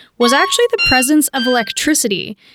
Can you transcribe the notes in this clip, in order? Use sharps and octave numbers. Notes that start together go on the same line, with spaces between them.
C#6
F6
G6